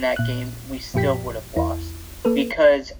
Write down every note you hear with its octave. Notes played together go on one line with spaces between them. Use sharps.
A#2 F#6
F#2 A#2 F3 G4 G5 B6
E2 E4
A#3 A4 B4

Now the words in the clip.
that game, we still would have lost because